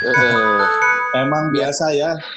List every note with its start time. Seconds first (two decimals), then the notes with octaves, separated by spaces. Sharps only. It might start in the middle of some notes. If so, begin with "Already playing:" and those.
Already playing: G#6
0.13 B4 C#7
0.36 B4 D#6
0.59 A4 F#6
0.81 B4 C#7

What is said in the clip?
Uh, Emang biasa ya